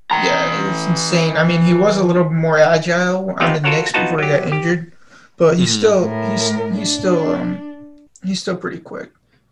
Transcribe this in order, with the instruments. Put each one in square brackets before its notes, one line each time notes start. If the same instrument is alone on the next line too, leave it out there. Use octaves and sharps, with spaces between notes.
[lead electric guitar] E3 A#5
[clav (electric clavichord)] B3 C4 D#4 F4 G4
F4 F#4 A4 A#4 C#5 F#5
B3 D#4 F4 F#4 A5
F#3 G4
G4
[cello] A2 A#4
D4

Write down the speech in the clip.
Yeah, it's insane. I mean, he was a little more agile on the Knicks before he got injured, but he's Mhm. still he's he's still um he's still pretty quick.